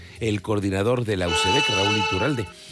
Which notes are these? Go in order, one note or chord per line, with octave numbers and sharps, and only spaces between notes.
A4 E6 F#6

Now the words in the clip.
el coordinador de la que Raúl Iturralde.